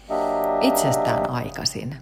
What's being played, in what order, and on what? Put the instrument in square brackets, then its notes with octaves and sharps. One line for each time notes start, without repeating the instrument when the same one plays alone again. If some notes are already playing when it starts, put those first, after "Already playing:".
[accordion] F#3 A#3 D4 G4 D#5 E5